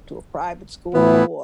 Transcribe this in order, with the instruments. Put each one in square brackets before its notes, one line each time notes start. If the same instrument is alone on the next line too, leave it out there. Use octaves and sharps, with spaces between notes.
[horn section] A2 E3 B3 E4